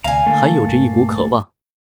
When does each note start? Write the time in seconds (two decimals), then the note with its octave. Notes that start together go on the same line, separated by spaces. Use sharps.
0.04 D2 C3 F5 G#5 A#5
0.26 D3 A3 A#3 A4
0.67 A#1 G2